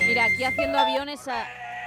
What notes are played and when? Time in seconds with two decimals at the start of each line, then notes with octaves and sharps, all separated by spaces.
0.01 C7
0.19 C7
0.58 E5
0.78 A5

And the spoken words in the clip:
Mira, aquí haciendo aviones a-